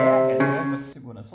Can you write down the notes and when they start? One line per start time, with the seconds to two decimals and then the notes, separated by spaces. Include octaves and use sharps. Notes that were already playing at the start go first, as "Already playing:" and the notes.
Already playing: C3
0.40 C#3